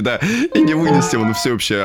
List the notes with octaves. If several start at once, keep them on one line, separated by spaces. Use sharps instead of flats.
D#4 C5
F3 A4 G#5 A5 A6
F#5 D#6
F5 B5